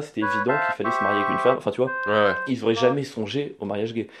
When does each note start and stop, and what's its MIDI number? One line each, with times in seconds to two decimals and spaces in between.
0.22 0.43 71
0.22 0.43 73
0.49 0.72 72
0.49 0.72 76
0.49 0.72 77
0.49 0.72 81
0.85 1.53 67
0.85 1.53 72
0.85 1.53 76
0.85 1.53 85
1.87 2.46 72
2.76 2.92 58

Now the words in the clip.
c'était évident qu'il fallait se marier avec une femme. Enfin, tu vois, Ouais, ouais. ils n'auraient jamais songé au mariage gay.